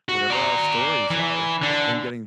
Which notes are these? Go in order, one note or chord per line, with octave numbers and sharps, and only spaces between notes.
F#4
D5 A#5
E3
D3 D4